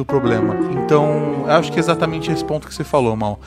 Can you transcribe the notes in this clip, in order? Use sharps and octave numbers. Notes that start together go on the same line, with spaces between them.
C#4
F3 F#4
F3
F#4
F3
A#3 G4
A#3
G#4
A#3
D3
A#3
D3
A#4
E3 A4
E3
G#4
E3
E3 G4